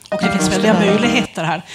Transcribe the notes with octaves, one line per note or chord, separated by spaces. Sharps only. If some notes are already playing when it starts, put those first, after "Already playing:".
D#5
G3 F5
D#3
A#3
G2
G3 D#5
D#3 F5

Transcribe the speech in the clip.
Och det, det finns väldiga börja. möjligheter här.